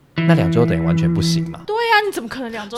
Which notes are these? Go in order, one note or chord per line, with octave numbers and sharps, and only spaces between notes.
E3